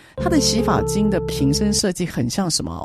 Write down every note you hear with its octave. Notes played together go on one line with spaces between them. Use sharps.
C#2 C#3 F#3 A3 C5
A4
G#4
C2 C3 E3 A4
C#2 C#3 G#3